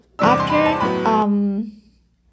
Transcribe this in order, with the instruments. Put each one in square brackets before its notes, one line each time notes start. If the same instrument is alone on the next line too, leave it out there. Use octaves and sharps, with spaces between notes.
[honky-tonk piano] E2 C3 G3 D4 E6
D6
C6
B5
A5
A2 F#3 B3 B5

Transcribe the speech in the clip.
after um,